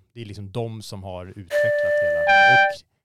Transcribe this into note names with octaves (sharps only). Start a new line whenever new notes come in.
D5
G5